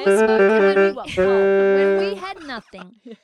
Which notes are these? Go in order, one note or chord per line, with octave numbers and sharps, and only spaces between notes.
G3
A3
A3
G3
A3
G3
G3
F#3
G3